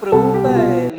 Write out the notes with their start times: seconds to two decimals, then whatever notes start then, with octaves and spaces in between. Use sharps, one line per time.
0.12 C2 A4
0.34 G4
0.45 B2
0.56 F4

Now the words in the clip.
pregunta el